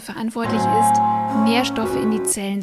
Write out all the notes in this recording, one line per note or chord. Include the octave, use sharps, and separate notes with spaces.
A2 F#3 C4 C5 G#5
C#4 D#6
D#4 F#4 B4 D5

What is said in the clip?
verantwortlich ist, Nährstoffe in die Zellen